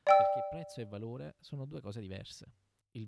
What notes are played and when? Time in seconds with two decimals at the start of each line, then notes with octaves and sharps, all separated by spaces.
0.07 D5 G5 E6